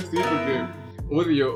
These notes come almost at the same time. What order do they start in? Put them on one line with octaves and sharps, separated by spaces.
A#4 E4 B3 E5